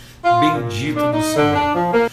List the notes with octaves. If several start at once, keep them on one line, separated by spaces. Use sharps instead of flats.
F4
A#2
D4
D#4
D3
D4
F3
A#3